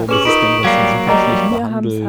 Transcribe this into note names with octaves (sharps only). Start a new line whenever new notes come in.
C#4 G4 G#4 B4 C#6 E7 F#7
D#4 F4 A#4 C#6 B6 D7
F#3 G3 A#3 F5
G3 D#5 A#5